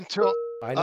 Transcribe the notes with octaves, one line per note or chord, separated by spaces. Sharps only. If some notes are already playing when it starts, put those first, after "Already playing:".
A#4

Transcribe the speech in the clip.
until I know.